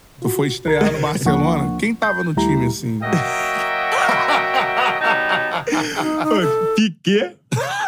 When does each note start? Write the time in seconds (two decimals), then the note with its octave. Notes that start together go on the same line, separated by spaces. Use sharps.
0.22 F4 F#4
0.66 C2 A#4 G#6
1.25 D2 F3 A#3 D4 F#5 C#6
2.03 G6
2.37 D#2 G3 A3 E4 G4 A#5
3.03 F#3 A#3 F#4 D#5 E5 G5
5.00 F#3 G3 B3 D#4 G4 A5
5.99 D#4
6.23 D#4
6.41 A4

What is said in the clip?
tu foi estrear no Barcelona, quem tava no time, assim? Piquet,